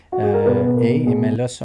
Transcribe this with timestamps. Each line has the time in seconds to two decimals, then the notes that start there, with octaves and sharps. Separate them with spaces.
0.12 F#4
0.23 G#4
0.34 A#4
0.45 B2 B4
0.66 B2
0.76 A#4
0.86 B2
1.06 B2 G#4